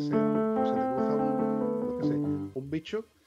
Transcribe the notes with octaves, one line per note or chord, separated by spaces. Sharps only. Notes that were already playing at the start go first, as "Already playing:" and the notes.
Already playing: D3
A3
A3
C4
C4
A3
C4
A3
B3
B3
D3
G2